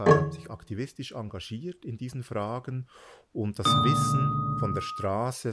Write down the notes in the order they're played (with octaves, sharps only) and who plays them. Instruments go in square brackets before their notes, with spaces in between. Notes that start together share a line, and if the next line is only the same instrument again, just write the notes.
[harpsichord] E2 D3 C#5
[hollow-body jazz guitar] C#2 A#2 D3 [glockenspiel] D#6